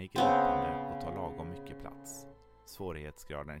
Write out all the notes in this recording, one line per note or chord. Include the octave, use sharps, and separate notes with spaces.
C#3 B3 C4